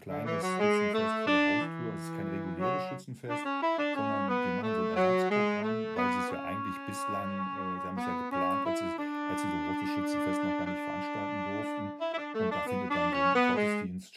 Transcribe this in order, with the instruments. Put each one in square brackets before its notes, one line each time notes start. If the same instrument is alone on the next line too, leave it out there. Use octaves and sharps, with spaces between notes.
[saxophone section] D3
E3
F#3
G#3
A3
D4
E3
F#3
D4
C#4
E4
D4
C#4
B3
A3
F#3
G#3
A3
B3
C#4
B3
C#4
E4
D4
D4
E4
E4
D4
A3
D4
B3
D4
C#4
B3
G#3